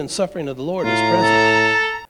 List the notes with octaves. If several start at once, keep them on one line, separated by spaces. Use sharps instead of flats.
A2 F4 A#5
A4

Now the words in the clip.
and suffering of the Lord is present.